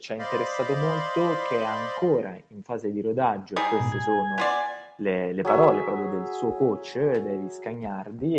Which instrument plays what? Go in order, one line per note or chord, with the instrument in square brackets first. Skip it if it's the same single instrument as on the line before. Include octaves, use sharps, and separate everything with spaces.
[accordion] C5 D5 D#5 F5 B5 C6
[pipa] G3 D#4 G#4
[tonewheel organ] G#2 B2
G#5
[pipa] B3 F4 D5
[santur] F#3 G#4 E5